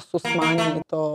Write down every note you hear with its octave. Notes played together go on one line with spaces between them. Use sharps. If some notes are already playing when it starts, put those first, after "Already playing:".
E3 A#3
A#3
A3